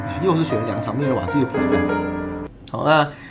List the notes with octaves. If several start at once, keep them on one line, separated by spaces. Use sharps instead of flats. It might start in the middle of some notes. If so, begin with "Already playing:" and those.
Already playing: G#1 G2 D3
D#5
C5
A#4
F1 F2 C3 G3 D4 G#4
G#4
A#4